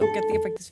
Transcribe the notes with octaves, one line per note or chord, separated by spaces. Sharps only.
A4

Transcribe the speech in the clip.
och att det faktiskt